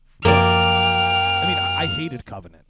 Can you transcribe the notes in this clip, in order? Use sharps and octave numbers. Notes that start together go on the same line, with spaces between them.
F#2 F3 A#3 D5 G5 F6